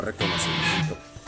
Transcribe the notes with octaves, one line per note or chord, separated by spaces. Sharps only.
E3 F3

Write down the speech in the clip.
reconocimiento.